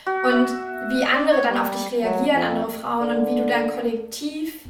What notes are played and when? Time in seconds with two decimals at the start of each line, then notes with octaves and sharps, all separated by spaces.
0.07 F#4
0.32 E5
1.14 D5
1.31 C#5
1.50 G3
2.03 F#3
2.33 F2
3.00 D3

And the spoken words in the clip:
Und wie andere dann auf dich reagieren, andere Frauen, und wie du dein Kollektiv,